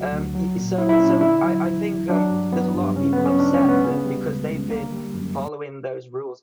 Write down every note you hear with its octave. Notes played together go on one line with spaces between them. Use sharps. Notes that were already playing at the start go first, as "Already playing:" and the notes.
Already playing: D2 D3 F#3 F#4
D2
F#3
A#2
F#3 E4
E4
A#2 C#4
D4
D3 E4
F#3
E2
E2
F#3 D4
G2
F#3 B3
G2
C#3 C#4
F#3 B3
C#4
C#2 D4
C#4
C#2
B3
C#3
G3
C#2
C#2
D3 A#3
G3
F#2